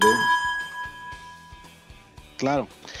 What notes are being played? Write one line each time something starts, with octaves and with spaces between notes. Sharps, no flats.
B5 G#6 G7